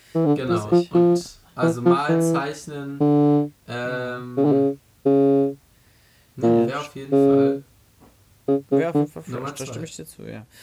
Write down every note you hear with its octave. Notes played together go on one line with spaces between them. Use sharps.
E3
D3
F3
F3
F3
E3
F3
E3
D3
C#3
D3
C#3
C#3
A#2
C#3
C#3
C#3
D3